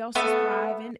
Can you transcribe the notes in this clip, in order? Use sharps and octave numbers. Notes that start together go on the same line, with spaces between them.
A3 B3